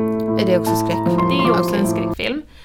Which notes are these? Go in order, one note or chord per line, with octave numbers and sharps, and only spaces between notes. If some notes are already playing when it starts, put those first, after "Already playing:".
Already playing: A2 A3
A2
A2 A5
A#5
F3
C6
C6
F3 D6
A2